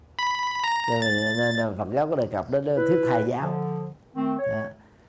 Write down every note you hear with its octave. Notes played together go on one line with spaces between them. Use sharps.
B5
A#5
A6
E4 B4
D3 F3
D#3 A3 C4
C#5